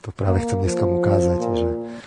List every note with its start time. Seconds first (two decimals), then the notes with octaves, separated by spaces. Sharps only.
0.27 A#3
0.64 F3
1.39 A#2